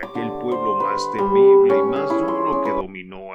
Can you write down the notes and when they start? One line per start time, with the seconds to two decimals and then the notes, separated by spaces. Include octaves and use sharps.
0.03 D6
0.15 D3
0.52 C5
0.80 B4
1.18 G3
1.70 C#4
1.96 G#4
2.10 E4
2.28 C6
2.53 C#4
2.65 B4